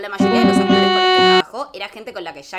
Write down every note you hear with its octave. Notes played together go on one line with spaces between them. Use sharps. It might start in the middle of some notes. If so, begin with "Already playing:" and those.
G3 F#4
A#3
G3
G3
G3 F#4
F#3